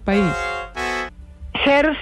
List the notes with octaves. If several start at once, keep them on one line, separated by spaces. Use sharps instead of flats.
F#4 G#4 C5 C#5 F5
B3 F#4 A4 C5 E5 G#5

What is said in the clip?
país? Ser,